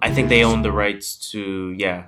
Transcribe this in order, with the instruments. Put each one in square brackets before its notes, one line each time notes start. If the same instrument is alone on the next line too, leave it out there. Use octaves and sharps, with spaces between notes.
[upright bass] C#2 [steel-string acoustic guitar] G#3 A3 E4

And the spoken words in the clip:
I think they own the rights to yeah.